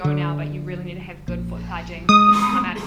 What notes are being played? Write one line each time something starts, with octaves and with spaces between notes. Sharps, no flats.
D3
A#1
G#3 D#6